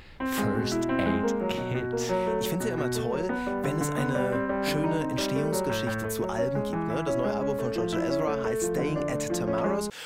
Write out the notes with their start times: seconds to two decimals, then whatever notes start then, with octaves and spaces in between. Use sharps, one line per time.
0.20 C4
0.38 G#3
0.55 B2
0.72 E4
0.89 C4
1.06 G#3
1.23 A#3
1.40 F#3
1.57 B2
1.75 B2
1.92 A#3
2.09 F#3
2.26 A3
2.44 F#3
2.60 B2
2.78 B2
2.95 A3
3.12 F#3
3.29 B3
3.47 G3
3.64 D3
3.81 D3
3.98 B3
4.15 G3
4.32 C4
4.49 G3
4.67 D3
4.84 D#4
5.01 C4
5.18 G3
5.35 A3
5.53 F#3
5.69 A2
5.87 A2
6.04 A3
6.21 F#3
6.38 C#4
6.55 G#3
6.73 E3
6.90 E4
7.07 C#4
7.24 G#3
7.41 C#4
7.59 A3
7.76 F3
7.93 E4
8.10 C#4
8.27 A3
8.44 A3
8.61 F3
8.78 D3
8.96 D4
9.13 A3
9.30 F3
9.47 C#4
9.64 G#3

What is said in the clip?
First Aid Kit. Ich finde es ja immer toll, wenn es eine schöne Entstehungsgeschichte zu Alben gibt. Ne? Das neue Album von George Ezra heißt Staying at Tamaras